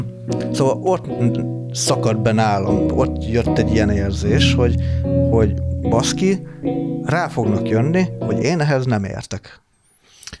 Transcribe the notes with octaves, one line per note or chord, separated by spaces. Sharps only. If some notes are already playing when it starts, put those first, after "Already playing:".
Already playing: A#2 F#3
A#2 F#3 B3 D#4
B2 F#3 B3 E4
B2 F#3 B3 E4
D#2 D#3 F#3 B3 D#4
D#2 D#3 F#3 B3 D#4
E2 B2 F#3 C#4
E2 B2 F#3 C#4
C#3 E3 B3
C#3 E3 B3
A#2 F#3 A#3 E4
A#2 F#3 A#3 E4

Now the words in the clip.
Szóval ott szakadt be nálam, ott jött egy ilyen érzés, hogy, hogy baszki, rá fognak jönni, hogy én ehhez nem értek.